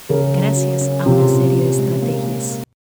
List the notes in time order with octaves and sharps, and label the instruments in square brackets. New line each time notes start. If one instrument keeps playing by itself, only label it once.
[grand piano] C#3 [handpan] A#4
[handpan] F#3
F#4
C#4
[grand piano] C3 [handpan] F4
[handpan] A#2
C#4
G#3
A#3
A#3